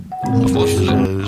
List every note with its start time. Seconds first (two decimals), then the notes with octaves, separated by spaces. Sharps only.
0.12 F#5
0.23 C#3 G#3 C4
0.33 A#4
0.55 F#2 G#4
0.77 F#4
0.88 C#3 G#3 C4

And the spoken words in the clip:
umówmy Mocny, się, że, no.